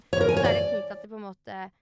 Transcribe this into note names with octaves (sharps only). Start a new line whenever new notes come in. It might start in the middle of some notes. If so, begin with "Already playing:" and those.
C#5
A#4
G#5
C#5
D5